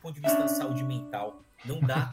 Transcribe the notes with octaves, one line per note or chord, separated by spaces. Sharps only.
C#4 D4 E5